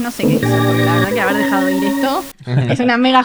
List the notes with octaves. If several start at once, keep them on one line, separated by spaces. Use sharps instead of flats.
D3 D#3 A3 B3 C4
A#2 D4 G4 G#5 D6 A#6
B4
C#4 A#5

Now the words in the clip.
no sé qué hizo, porque la verdad que haber dejado ir esto es una mega